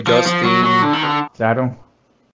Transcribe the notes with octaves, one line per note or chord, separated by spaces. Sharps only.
F3
F3
F#3
F#3
D3
D#3
D3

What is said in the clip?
Justin. Claro.